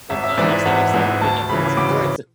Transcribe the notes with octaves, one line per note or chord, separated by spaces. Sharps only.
G#1 E5
E5
G#2 E3 D5
E5
G#1 F#5
G#2 E3
D2 A5
C#3 E3 B5
D2 D6